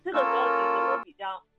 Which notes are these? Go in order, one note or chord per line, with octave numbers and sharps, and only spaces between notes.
A#3 C#4 F4 A4 A#4 E6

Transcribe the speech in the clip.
这个时候，其实我比较